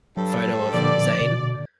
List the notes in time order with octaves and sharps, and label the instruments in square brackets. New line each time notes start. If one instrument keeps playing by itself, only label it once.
[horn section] G2 A4 [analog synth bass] F#3
[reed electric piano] A#2 D3 [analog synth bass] F3 [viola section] D5
[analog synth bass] B2